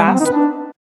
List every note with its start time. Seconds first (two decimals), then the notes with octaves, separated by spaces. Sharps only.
0.07 B3
0.13 C4
0.20 D#4
0.26 B4
0.32 D4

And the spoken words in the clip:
passt.